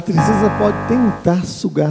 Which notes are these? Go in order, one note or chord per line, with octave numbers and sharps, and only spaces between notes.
G1 G#5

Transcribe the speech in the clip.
tristeza pode tentar sugar